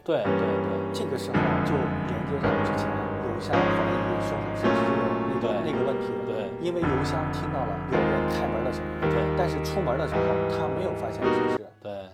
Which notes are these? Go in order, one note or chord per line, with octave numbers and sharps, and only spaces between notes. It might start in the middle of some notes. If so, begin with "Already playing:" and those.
G2 E3 G3 A#3 C#4
F#1 F2 D3 F3 G#3
G#1 G2 D#3 G#3 C#4
G#1 G#2 F3 G#3 C#4
A#2 F#3 A3 C#4 F4
B2 G3 A#3
F1 F2 D3
D#2 D#3 G#3 C4 F4
D#2 D#3 G3
G#2 E3 G3
B2 G3 A#3 D#4 F#4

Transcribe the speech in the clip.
对对对。这个时候就连接上之前邮箱怀疑凶手是芝芝的那个那个问题。对。因为邮箱听到了有人开门的声音，对。但是出门的时候他没有发现芝芝，对。